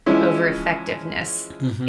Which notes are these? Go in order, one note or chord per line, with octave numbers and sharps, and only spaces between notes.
E3 F3 G#3 C#4 E4